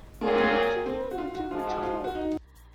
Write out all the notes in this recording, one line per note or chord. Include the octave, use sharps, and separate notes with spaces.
A#2 F#3 A#3 C4 F4 G#4
G#3
A#3
C4
F#4
F4
F#4
G#2 F3 G#3 F4
F#4
F4
F#4
D#4